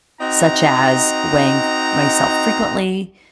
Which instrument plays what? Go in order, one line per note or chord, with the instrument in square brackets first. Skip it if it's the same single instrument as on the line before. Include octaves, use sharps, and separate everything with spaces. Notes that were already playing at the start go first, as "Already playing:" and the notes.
[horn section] C4 D#4 F#4 D#5 A#5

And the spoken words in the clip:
such as weighing myself frequently,